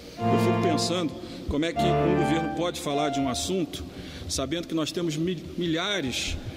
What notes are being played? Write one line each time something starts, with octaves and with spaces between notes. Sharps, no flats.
A2 F3 A#3 F4 F5
D2 D3 A3 D4 F5
G5
F5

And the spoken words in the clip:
Eu fico pensando como é que um governo pode falar de um assunto sabendo que nós temos milhares